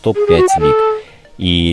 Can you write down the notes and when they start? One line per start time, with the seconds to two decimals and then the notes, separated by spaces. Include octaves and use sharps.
0.16 G#4
0.27 G#4
0.38 F#4
0.49 G5
0.60 A4